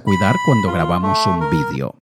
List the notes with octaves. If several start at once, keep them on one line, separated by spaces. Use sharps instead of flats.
B5
F4
A3
A#4